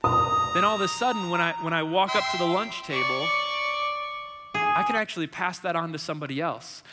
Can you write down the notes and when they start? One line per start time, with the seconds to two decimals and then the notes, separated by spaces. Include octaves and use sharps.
0.04 A#5 D#6
2.08 E5 G5 C6
2.91 D5 C#6
4.54 G#4